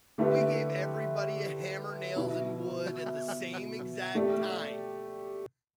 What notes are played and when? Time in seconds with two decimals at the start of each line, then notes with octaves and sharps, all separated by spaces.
0.18 D3 A3 E4 G4 B4
2.16 B2 B3 E4
4.15 A3 G4 D5